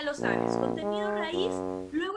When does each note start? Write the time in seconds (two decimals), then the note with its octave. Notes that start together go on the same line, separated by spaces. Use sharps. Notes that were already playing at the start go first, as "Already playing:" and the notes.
0.18 A#1
0.82 G#3
1.33 F#2